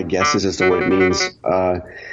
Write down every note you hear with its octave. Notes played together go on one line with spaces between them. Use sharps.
D3
F#3
G3
F#3
G3
F#3
G3
F#3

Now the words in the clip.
of guesses as to what it means. Uh,